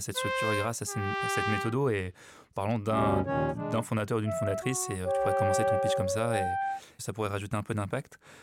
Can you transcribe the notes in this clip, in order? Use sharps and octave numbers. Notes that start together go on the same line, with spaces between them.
C5
G4
D2 B2 G3 C#4
D#2 A#2 D#3 C#4 C#5
G#3 D4
E5
F#4
G4 C#5
G5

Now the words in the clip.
cette structure et grâce à cette, méthode. Et parlons d'un fondateur d'une fondatrice, et euh, tu pourrais commencer ton pitch comme ça, et ça pourrait rajouter un peu d'impact.